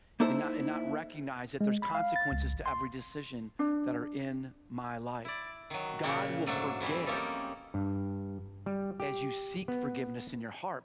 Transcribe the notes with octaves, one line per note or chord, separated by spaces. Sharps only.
A#3 D#4 E4 A4 C5
G#3
B5
F5
A6
C#2
G#1
C6
D4
E4 D5
D#3 F#3
A#2 C#3 C#5 F#5 G5
G#2 F#3 A3 D4
F2 E3 G3 E4
A#3 C#4 D#4 F4 G4 A4
G2
G3
G4
B3